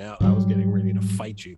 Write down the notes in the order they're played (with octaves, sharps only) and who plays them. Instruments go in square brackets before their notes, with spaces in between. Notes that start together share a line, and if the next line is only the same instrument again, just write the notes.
[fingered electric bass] G#2 F#3 G3